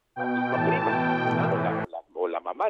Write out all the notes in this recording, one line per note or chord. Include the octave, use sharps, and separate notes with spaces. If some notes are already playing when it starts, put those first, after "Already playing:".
B2 G5
A2 E3 A5
B2 G5
A2 E3